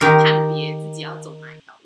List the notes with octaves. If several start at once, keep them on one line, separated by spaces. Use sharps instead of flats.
D#3 G4 A#4